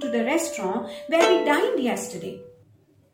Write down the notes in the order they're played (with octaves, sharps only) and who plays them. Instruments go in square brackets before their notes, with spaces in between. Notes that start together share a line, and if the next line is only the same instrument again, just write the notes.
[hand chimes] D5
[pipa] A3 A4 E5 [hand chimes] B4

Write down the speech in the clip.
to the restaurant where we dined yesterday.